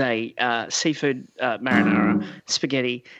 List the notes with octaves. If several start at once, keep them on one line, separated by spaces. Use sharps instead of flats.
G#2 D3 F#3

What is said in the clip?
a uh, seafood uh, marinara spaghetti,